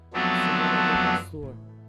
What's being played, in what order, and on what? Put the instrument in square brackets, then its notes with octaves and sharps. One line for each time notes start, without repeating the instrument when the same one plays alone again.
[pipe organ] F3 F#3 A3 B3 C4 D4